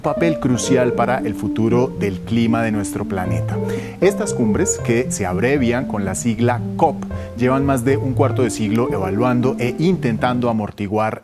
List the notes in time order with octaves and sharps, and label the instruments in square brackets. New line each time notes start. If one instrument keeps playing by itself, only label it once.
[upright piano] D#5
[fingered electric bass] A#3 [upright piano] D5
[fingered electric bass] G2
[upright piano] C5
A#4
[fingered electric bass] F3
[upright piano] A4
A#4
[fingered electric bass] G3 [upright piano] A4
[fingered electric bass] D4
D4
[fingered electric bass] F3 [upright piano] A#4
[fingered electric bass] F3
G2
D4
D4
A3
[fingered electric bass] A2 [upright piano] C5
[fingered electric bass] G3 [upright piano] A4
[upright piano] A#4
[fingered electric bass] C4
[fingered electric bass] G3 [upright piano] C5
[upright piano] A#4
[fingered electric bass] C3
[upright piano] A4
[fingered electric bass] F2
[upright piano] A#4
[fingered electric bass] C3 [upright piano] C5
[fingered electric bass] F3
F3
[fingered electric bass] F2 [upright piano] D5
[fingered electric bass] A3
D#3
A2
G3
G3
[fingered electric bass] F2 [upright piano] C5
[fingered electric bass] A#3
[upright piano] A#4
[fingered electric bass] F2
[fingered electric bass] A2 [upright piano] A4
[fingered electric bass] A2
[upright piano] F4
[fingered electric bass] D4
D4
[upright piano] A4
[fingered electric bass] D#3
[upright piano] G4
[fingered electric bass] D4
[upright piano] D#4
[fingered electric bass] A3 [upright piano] F4
[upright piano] G4
[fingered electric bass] C4
[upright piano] G4
[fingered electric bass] D3
[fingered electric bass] G2 [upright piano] C5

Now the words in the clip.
papel crucial para el futuro del clima de nuestro planeta. Estas cumbres, que se abrevian con la sigla COP, llevan más de un cuarto de siglo evaluando e intentando amortiguar